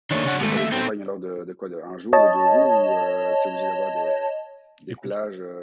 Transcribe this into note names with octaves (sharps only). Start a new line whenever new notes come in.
D#3 A3 A#3 D4 C#5
C#3 F#5
D#2 D#3 G#3 A3
E5
B3 C4 D#4 A4
C#5 D#5 A5